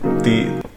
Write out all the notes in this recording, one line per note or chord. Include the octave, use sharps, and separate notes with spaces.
C#3 F#3 A#3 D#4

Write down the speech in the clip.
tý,